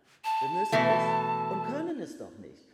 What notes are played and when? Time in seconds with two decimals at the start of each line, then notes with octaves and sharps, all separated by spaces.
0.25 A5
0.72 B2 E3 A3